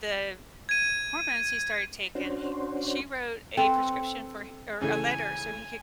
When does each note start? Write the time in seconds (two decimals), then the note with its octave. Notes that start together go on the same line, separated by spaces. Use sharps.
0.69 G#6 D#7
2.15 C#4 D4 F#4 C5
3.57 C4 A4 B4 G5
4.81 C#3 E3 A3 G#5